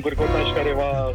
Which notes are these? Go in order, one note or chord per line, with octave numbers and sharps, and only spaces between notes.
F#2 B2 D#4 F4 C#5